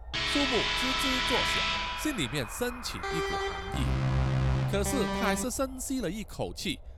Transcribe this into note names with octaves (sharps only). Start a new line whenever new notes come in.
G#3 E4
G4
C2
G3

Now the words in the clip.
树木吱吱作响，心里面升起一股寒意。可是他还是深吸了一口气，